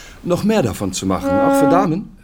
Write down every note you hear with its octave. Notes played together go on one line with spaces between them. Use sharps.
C#4